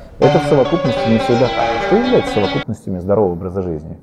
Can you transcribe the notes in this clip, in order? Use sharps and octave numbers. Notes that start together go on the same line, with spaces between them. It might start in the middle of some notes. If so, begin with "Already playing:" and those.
C#3
C#5
B3
G3
C4
A#4
E4
A2
G3
C#4
B3
C#4